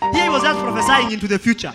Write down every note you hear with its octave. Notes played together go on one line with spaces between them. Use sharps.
G3 A#5
A5
G3
C6
G3 D6
G3
A2
A#5
C4 C6
D6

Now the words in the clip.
Here he was just prophesying into the future.